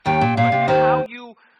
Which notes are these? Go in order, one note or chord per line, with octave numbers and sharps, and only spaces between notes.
D#2 D#3 G5
A#2
A#2 F5
C3
D#2 D#3 C5